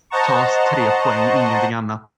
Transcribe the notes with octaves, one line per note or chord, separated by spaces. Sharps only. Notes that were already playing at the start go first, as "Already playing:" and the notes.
C5 D#5 F#5 A5 A#5 C#6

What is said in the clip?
tas tre poäng, ingenting annat.